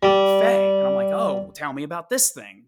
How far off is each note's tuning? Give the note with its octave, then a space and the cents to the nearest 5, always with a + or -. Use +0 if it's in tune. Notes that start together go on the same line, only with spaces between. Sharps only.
G3 -10